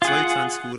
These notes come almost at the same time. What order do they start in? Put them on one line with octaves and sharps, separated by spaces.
F4 G#4 F#5